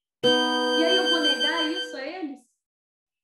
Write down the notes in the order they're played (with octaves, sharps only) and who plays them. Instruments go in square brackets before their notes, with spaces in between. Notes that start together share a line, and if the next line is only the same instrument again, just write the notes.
[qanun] B3 D#4 [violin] G6